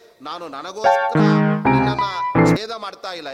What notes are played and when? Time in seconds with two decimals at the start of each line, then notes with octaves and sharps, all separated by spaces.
0.84 C#5 F5 G5 A5
1.15 D#3 G#3
1.65 C#2 C3 G#5 A#5 D7
1.99 B5
2.35 A#1 E3 C4 D4 A4 C7